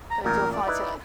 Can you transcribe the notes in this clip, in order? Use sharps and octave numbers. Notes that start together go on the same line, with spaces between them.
A#5
A1 A#2 A#4
D5
D#4 E4 B4